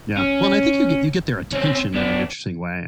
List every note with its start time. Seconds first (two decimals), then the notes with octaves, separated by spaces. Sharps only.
0.17 C#4
1.53 C4 C#4
1.94 B3 D4